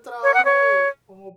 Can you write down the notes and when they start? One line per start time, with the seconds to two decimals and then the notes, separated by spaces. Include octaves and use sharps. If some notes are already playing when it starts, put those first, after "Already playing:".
0.23 C#5
0.34 F#5
0.45 C#5